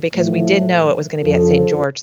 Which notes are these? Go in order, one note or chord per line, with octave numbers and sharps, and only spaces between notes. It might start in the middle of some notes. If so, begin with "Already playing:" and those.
A2 F3 A3
F2 C#3 F3 A4